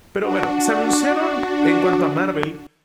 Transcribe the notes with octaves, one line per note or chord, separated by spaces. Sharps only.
D4 F#4